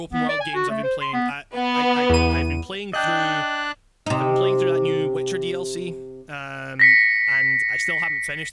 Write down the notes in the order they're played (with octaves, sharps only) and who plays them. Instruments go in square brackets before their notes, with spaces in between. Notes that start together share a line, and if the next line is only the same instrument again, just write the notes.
[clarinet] B3
D5
G#5
F#4
A3
C5
C6
B3
[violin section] B3
[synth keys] E2 D#7
[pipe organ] D4 F#6 [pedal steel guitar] D#5 G5
[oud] C3 D#4
[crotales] A#6 B6 C#7